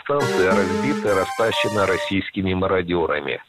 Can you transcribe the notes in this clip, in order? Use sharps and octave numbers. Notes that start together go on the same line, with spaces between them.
G3 F#4 A#4 F6 G#6 B6
G#3 A4
G5 C6 G6 C#7
D5 A#5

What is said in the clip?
станции, разбита, растащена российскими мародерами.